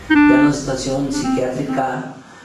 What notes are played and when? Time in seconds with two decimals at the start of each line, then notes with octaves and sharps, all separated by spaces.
0.10 D#4
0.15 D4
1.13 D4
1.24 C4
1.68 C4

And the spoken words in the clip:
ya en una situación psiquiátrica,